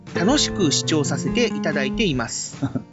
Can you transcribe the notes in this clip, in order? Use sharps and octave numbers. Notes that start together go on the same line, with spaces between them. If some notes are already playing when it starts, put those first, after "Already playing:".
A2 A4 C5
A2
B2
B2
F3
G#3
G#3
G#3